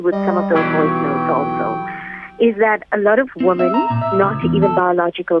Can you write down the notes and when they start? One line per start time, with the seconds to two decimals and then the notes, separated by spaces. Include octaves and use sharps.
0.12 G3 D#5
0.54 B1 E3 F#3 G4 G5
3.40 C4
3.59 E5
3.74 A#5
3.90 A#2
4.02 E5
4.23 C#2
4.42 E2
4.62 A4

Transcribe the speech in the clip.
with some of those voice notes also is that a lot of women not even biological